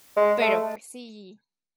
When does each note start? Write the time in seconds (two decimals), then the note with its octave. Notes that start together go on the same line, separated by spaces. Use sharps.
0.17 G#3
0.41 A3